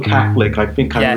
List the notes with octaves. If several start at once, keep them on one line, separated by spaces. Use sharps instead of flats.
G#2
D2
D2